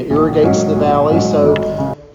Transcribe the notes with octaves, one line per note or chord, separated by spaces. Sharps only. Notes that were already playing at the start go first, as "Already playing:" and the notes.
A#1
G#2 F#3 C#4
A#1
G#2 F#3 C#4
G#1
C#3